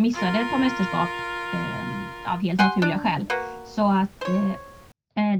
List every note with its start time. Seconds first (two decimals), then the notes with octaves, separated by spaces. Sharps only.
0.14 F4 A#4
2.59 G4 F#5 G#5 C6
2.82 D4
3.30 A#3 F#4 B4
4.21 C5 C#5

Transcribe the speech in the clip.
missade ett par mästerskap eh, av helt naturliga skäl. Så att eh, Eh,